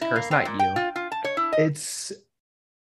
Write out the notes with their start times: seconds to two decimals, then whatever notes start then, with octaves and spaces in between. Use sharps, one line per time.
0.01 E4
0.16 A#3
0.31 C4
0.45 A#2
0.59 G5
0.76 F4
0.96 F4
1.12 A5
1.24 C#5
1.37 E4
1.52 D#5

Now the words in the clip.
cursed, not you. it's